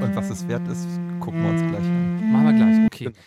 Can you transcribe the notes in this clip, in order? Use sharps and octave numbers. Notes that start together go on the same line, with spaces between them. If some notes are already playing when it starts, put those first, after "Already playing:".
Already playing: G3
F3
E3
F3
A3